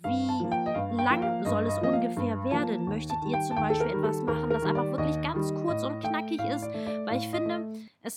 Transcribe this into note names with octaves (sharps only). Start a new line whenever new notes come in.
G2 F5
A5
F3 A#3
G5
D#5
G2 F5
G5
F3 A#3
F5
G2 D#5
D#5
F3 A#3 D#5
F5
G2
F3 A#3 A5
D#2
A5
D#3 G3
G5
A5
D#2 G5
A4
A#4
D#3 G3
A4
D#2 A#4
A#4
D#3 G3
D5
D#2 D#5
D#3 G3
A2 D#5
A3 G5
A2 F5
D5
A3
D5
A2 F5
D#5
A3